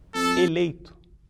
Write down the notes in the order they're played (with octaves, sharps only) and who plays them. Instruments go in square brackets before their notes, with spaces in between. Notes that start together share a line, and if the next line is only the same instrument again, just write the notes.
[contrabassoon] F2 [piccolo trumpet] A4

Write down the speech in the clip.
eleito